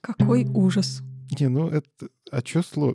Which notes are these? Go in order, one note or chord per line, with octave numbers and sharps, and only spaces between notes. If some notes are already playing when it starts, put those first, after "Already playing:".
C3 G#3